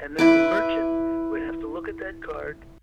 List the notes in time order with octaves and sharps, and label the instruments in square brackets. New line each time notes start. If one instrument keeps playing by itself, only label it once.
[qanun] E4 B4 D6